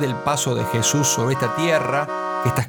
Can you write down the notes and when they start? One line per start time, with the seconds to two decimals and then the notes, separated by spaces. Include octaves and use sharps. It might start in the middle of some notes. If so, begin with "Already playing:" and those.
Already playing: F#3 D#4 A#4
0.56 F#3 D#4 A#4
1.32 F#3 D#4 F#4 D#5
2.06 F#3 D#4 F#4 D#5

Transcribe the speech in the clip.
del paso de Jesús sobre esta tierra que estas